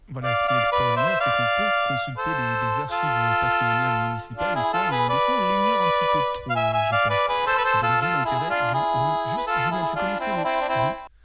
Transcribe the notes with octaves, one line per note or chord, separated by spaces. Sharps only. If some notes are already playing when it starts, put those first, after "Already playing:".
D5 F5
D5 F5
B4 D5
C5 E5
D5 F5
A4 C5
F4 A4
D4 F4
E4 G#4
F4 A4
G#4 B4
B4 D5
F5
E5 G#5
E5 G#5
D5 F5
B4 D5
G#4 B4
A4 C5
B4
A4 C5
F4 A4
F4 A4
E4 G#4
E4
D4 F4
E4 G#4
B4
F4 A4
E4 G#4
D4 F4
C4 E4
D4
C4 E4
D4
C4 E4